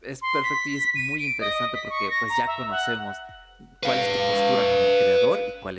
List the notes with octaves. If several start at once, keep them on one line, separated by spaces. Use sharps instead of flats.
C6
B6
D#7
D7
D#5
B6
C#6
A#6
A#5
E5
F#5
B4 F5